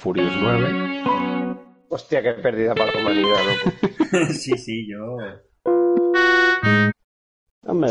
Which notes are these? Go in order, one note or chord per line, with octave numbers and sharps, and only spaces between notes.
F#3 C#4 C#5
F#3 B3 B5 C6
A4
A4
D#4
C6
B4
F4 B4
F#4
A2 G#3 D#4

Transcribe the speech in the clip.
Furious 9. Hostia, qué pérdida para la humanidad, loco. sí, sí, yo... Hombre,